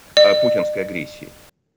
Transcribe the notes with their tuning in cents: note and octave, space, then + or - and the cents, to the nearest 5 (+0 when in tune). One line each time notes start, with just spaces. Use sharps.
D5 +45